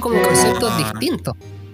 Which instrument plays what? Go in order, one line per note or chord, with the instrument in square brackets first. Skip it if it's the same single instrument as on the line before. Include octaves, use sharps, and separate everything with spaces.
[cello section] F#3 B3 F#4 B4